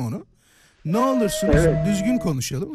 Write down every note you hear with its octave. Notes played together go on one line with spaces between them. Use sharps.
D#5
D#3 E5